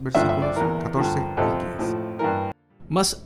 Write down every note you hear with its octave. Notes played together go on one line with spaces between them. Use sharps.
G2 D3 F3 E5
E5
D5
E2 E3 A#4
G2 D3 F3
F2 C3 F3 A4
A2 F3
G2 E3 A#4